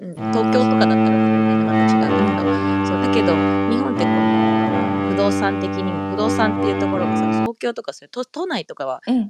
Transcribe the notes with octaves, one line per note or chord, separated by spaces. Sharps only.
A2
A2
G2
G2
A2
G2
G2
G2
A2